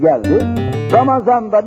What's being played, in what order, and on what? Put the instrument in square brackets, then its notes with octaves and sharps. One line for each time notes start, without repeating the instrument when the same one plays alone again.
[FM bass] F#2 [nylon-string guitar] D4
[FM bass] F#2 [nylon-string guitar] A#3
[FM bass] G2 [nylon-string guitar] C3
[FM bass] A#2
[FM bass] A2 [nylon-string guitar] D3
[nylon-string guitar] C3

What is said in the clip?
geldi. Ramazan'da